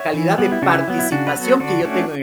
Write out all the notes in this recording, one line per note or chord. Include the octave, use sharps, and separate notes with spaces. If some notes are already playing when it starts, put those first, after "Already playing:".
Already playing: C#5 E5
E3
G3 B3
E4
C#3 D4 F#4
E4
F#3 B3
E4
C#3 D4 F#4
B4
F#3 B3 F#4 A4
D3 D4 F#4
A3 C#4 D4 F#4